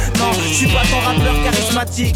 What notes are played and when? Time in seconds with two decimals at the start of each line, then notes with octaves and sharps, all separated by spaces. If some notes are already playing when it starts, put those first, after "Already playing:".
0.22 G3
0.31 F#3
0.39 E3
0.47 D#3
0.55 D3
0.69 F#3
0.82 F3
0.94 E3
1.07 D#3
1.20 D3
1.53 G#3
1.61 A3
1.69 A#3